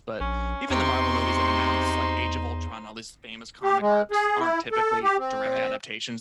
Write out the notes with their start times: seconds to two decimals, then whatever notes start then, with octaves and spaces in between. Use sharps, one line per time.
0.21 A#1 C#4
0.70 E2 C3 D#4 C5 C6 C#6
3.63 G4
3.81 G#3
4.11 G#4
4.40 E4
4.71 A4
5.03 G4
5.19 C4